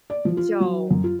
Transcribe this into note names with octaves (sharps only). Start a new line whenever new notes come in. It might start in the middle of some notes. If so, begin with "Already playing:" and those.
D5
F3
F4
F#3
F#2
F4